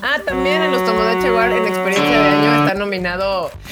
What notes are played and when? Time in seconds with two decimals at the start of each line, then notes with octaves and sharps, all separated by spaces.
0.28 F#3
1.97 D3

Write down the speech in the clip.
Ah, también en los Tomodachi Award en experiencia de año está nominado